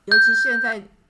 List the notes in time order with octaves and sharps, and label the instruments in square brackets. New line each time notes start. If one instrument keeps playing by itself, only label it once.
[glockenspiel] G6